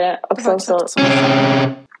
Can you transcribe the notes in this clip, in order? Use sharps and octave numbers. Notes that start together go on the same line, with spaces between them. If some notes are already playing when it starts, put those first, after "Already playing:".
C3 C#4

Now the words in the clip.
det. Och sen så... sådana kläder då.